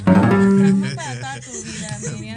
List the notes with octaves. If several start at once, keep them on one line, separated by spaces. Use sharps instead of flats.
F#2
G2
A#2
G3